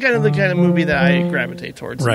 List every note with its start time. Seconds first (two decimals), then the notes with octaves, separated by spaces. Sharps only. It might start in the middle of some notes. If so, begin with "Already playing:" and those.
0.14 D3
0.56 F3
1.00 F3